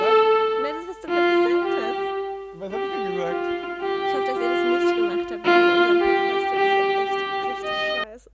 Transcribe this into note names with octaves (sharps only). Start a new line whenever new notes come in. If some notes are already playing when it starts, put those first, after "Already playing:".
Already playing: A4
F4
G4
G4
F4
G4
F4
F4
G4
G4
G4
D#5